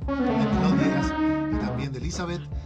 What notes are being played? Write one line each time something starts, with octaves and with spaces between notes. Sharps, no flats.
C#4
B3
A3
G#3
F#3
C#4
D#4
G#3
B2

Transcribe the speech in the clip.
de Melodias y también de Elizabeth.